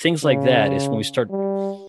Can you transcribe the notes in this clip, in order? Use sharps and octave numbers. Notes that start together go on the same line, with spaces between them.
C#3
G3